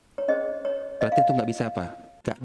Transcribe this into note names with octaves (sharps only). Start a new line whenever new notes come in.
C#5
C#4 G#4 C5 D#5
C#5
D#5
F5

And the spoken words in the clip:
Berarti itu gak bisa apa? Gak